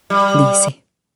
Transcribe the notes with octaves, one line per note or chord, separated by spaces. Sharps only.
G3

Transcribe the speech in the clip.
dice.